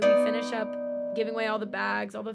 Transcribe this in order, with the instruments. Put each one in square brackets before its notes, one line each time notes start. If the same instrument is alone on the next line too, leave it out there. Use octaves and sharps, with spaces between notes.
[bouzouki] B3 D#4 D5